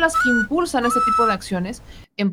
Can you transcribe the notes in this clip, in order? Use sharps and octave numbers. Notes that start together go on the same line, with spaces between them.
E6
F#6
D6
E6